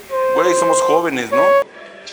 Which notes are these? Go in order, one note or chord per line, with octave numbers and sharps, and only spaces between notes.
C5
C#5